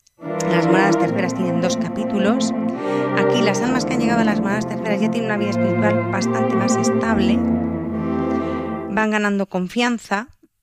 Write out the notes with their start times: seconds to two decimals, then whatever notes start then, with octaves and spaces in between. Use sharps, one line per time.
0.23 E3 G3 D4 F4 A#4
1.08 A#2 F3 A3 C4
1.94 A#2 F3 A3 C4
2.79 C3 G3 D4 G4 A#4
3.64 E2 D3 F3 A3
4.50 C3 F3 A3
5.35 A2 F3 A#3 F4 C5
6.21 A#2 A3 C4 G4
7.07 F2 E3 A#3
7.91 F2 E3 A3 C4 G4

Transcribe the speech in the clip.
Las moradas terceras tienen dos capítulos. Aquí las almas que han llegado a las moradas terceras ya tienen una vida espiritual bastante más estable. Van ganando confianza,